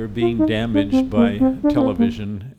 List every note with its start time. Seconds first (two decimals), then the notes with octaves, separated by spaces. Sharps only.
0.21 F4
0.39 D#4
0.74 D4
0.92 C4
1.17 A#3
1.40 C4
1.63 D4
1.76 D4
1.81 C4
1.99 A#3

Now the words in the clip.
are being damaged by television